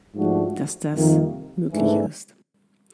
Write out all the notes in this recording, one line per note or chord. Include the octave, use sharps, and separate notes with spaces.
G#2 F3 A3 D4 F#4
F2 C3 D#3 G3 A#3
G#2 E3 A3 D4